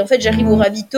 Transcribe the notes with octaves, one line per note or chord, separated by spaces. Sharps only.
E2 C3 A3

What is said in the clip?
en fait, j'arrive au ravito